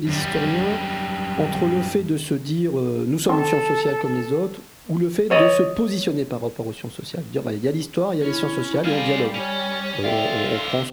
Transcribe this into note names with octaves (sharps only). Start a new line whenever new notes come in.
F#2 G3
C4 A4 A5 C6
C#5 D#5
C#4 E4
G3 C5 F5 G#5 F6
C#4 C#5
D3 F4 A4 D5 E5 F5 G5